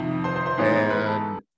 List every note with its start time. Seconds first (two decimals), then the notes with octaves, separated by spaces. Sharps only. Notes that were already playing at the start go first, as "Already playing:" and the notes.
Already playing: F2 C3 D#3
0.24 C5 C6
0.36 C5 C6
0.46 C5 C6
0.58 G#2 E3 G#3 B3
0.90 B4 B5
1.06 A4 A5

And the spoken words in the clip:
And